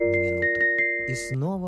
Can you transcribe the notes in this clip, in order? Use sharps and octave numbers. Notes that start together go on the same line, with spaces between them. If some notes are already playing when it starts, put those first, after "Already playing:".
Already playing: F4 A#4 D5 C7
C7
A#6
A#6
C7